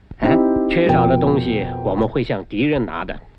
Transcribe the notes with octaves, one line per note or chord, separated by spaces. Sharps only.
C4 D#4 E4 G4
F2 B2 A#4 G5